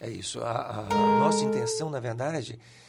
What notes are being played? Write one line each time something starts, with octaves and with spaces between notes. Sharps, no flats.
G#3 A4 A#4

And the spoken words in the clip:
É isso. A, a nossa intenção, na verdade,